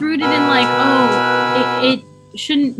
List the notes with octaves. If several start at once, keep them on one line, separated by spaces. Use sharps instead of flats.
B2 A#4 B4 F#5 G#5 E6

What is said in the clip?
rooted in like, oh, it, it shouldn't